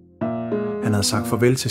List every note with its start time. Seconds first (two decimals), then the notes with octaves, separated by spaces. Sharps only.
0.21 A#2 E5
0.52 G#3
0.83 B3
1.13 A#2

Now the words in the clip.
Han havde sagt farvel til